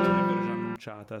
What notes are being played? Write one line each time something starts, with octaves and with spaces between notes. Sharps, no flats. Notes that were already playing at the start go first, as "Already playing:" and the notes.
Already playing: F3 G3